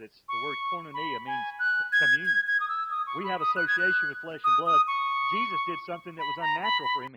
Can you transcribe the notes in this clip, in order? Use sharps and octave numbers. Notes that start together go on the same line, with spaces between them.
C#6
B5
G#5
F#6
G#6
G#6
G#6
D#6
E6
D#6
C#6
B5
D#6
F#6
G#6
F#6
D#6
D#6
C#6
B5
A#5
B5
B5